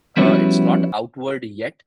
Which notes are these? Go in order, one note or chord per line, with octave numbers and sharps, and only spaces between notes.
F3 G3 B3 C#4 E4 F#4